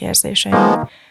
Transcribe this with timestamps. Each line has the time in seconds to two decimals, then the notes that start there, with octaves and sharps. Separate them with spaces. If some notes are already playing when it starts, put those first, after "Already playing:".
0.52 D#3 F3 G#3 A#3 B3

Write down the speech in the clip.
érzéseink.